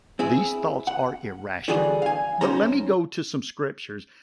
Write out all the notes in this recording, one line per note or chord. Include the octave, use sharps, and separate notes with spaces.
C4 E4 G#4
F#5
D3 E3 G3 F#4 G#4 D5
F5 G#5
B1 E2 G#2 C#4 C5 A#5